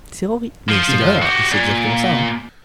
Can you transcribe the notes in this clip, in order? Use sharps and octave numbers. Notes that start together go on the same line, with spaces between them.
F3
F#4 G4
A#2